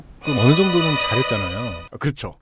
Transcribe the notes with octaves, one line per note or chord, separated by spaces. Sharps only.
B4 D5 D#5 B5 D#6 F#6